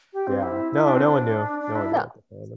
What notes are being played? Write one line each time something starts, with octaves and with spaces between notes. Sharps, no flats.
G4
C4
E4
E4
D4
C4
D4
D4
E4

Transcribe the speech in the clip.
Yeah. No, no one knew. No one knew No.